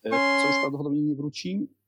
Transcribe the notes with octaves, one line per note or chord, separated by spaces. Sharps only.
C#4 C6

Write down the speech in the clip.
E, co już prawdopodobnie nie wróci,